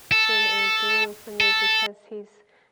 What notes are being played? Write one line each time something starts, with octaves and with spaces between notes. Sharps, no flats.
A4
A4